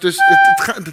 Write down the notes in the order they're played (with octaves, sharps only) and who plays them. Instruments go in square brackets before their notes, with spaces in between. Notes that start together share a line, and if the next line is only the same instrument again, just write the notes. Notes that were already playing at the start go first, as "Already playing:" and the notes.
[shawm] G5